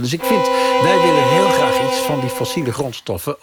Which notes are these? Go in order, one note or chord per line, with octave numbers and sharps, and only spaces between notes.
C4 B4